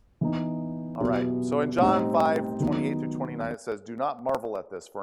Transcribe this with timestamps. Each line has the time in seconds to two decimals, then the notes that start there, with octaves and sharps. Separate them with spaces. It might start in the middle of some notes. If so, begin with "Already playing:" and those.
0.21 E3 B3 D#4
1.01 B2 F#3 B3 E4 G4
1.80 A2 G3 C4 D#4 G4
2.60 D#3 F#3 B3 D#4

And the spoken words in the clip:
All right. So in John 5, 28 through 29, it says, Do not marvel at this, for